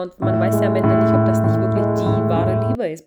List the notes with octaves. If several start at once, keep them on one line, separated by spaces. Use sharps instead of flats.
A2
G#3
A2
A2
A2
G#3
A2
A2